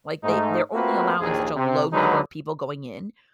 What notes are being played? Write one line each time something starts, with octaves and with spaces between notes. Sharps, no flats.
G#2 A3 D#4
A3 A#3 C4 F4 F#4 B4
A#1 D#2 G#4
C3
D#2 D3 F#3 G#3 D#4 B4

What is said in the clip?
Like they they're only allowing such a low number of people going in.